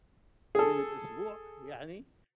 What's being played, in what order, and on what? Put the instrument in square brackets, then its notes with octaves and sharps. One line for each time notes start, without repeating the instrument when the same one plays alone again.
[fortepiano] G#4 A4